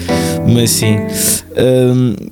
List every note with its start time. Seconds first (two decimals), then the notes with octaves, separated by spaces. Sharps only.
0.08 G2 E3 G3 B3
0.82 A3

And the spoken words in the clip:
Mas sim. Um,